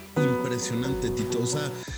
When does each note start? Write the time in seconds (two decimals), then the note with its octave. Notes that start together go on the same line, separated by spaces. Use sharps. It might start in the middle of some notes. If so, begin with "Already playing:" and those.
0.16 F#3 B3 B4
0.39 F#3
0.62 F#3
0.84 F#3
1.07 B2
1.30 B2
1.52 F#3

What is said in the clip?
impresionante, Tito. O sea,